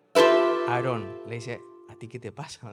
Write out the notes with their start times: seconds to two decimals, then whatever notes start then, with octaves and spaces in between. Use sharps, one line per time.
0.15 F4 G4 A4 B4 E5